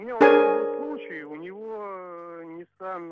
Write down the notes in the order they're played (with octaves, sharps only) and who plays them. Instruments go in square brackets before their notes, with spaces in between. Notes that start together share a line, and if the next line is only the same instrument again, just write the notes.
[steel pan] D4 G#4 A#4 C5 C#5 G#5